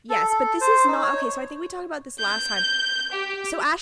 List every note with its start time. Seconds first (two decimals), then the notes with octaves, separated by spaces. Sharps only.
0.10 A4
0.30 A4
0.61 C5
0.88 D#4
1.03 C#5
2.19 G6
3.12 G4